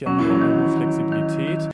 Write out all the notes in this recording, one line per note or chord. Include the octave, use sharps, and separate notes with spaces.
F#3 C#4
E3
F#3
D#3
D#3
D#3
D#3